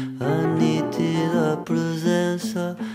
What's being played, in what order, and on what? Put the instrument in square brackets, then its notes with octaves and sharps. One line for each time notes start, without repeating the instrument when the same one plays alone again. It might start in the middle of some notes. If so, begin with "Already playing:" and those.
[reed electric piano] F#4
[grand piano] G#3 [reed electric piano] G#4
[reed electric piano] F#4
[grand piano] B2
[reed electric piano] F4
[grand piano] G#3 [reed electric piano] D4
[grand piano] B3
F3
F3